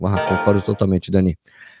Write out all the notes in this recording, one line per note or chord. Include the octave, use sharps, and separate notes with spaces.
D#3 A3 D#4 G4 A#4
F3